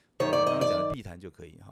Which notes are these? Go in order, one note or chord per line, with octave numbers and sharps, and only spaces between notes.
F#2 D#3 C#5
D5
D#5
D5